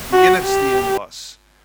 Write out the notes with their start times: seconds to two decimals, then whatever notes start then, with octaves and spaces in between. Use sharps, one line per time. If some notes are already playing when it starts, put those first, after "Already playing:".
0.13 F#4
0.44 G4